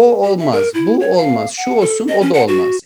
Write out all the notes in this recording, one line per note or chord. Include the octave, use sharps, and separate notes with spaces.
G4
E5
A#4
E4
C#5
F5
F#5
A4
D#5
C#4
F#5
F#4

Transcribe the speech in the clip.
olmaz, bu olmaz, şu olsun, o da olmaz.